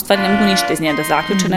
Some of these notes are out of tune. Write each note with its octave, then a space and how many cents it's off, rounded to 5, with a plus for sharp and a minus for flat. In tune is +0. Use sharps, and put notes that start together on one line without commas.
D4 -25 F4 +0 B4 +0
D#4 +5 C6 +0